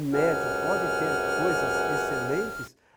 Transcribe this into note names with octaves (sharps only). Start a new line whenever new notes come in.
C#2 F#2 C3 F#5 G#5 F6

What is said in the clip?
médium pode ter coisas excelentes